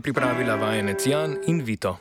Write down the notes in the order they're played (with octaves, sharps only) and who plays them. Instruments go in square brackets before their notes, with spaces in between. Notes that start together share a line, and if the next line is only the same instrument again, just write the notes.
[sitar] G3 C#4 E4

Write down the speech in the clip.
pripravila vajenec Jan in Vito.